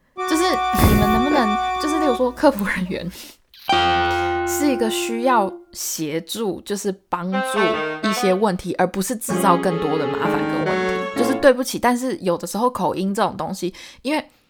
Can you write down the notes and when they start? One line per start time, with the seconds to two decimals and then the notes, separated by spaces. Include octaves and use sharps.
0.18 F#4 D6
3.69 F4 G5
7.33 C4
7.57 A3
7.74 D#3
8.03 A3
8.17 B3
9.29 F3 G3 C#4 G#4 C#5
9.65 C#4 G#4 A4
10.24 D#3 G#3 D4
10.66 F#3 A4 C#5
11.16 A2 C#4 F4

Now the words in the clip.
就是你们能不能，就是例如说客服人员是一个需要协助，就是帮助一些问题，而不是制造更多的麻烦跟问题。就是对不起，但是有的时候口音这种东西，因为